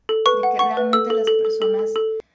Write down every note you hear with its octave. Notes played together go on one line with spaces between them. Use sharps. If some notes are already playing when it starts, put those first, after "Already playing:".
A4
B4 C#6
F#5
F#5 C#6
B4
A4 E6
A4
A4
A4
A4
A4
A4